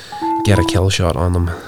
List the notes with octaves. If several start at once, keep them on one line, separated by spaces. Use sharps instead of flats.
G#5
E4 A5
E4 B5